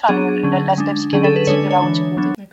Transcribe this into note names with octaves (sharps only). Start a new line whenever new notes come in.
F#3 B3 D4 G#4
D3 F#3 C#4
G#3 D4
D3 F#3 C#4 G#4
A4
B4
D3 G#3 D4 C#5
C#5
E3 G#3 D4
F#3 B3 D4